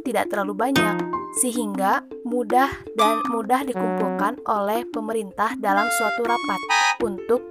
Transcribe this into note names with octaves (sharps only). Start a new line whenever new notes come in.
F3 D#4 D#6
C6
D6 D#6
F#3
F5
C#6
G5 G#5 A#5 B5 D#6